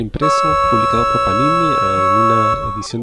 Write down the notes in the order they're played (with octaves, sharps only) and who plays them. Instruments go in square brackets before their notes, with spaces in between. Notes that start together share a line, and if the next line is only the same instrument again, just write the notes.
[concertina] C#5 E6